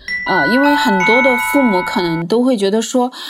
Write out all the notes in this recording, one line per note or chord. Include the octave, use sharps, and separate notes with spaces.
B6
B5 F#6
A5 E6
B5 E6 C#7
B5 E6
B5 E6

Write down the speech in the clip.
呃，因为很多的父母可能都会觉得说，